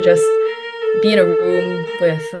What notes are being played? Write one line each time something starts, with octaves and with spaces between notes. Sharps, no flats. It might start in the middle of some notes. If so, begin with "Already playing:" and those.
Already playing: A4
A#4
A4
A#4
A#4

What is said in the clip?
just be in a room with